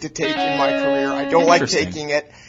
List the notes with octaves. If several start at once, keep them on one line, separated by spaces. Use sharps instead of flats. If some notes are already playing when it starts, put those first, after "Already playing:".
D#4
C#4 F#5
C#5
D#5
C#5
C#4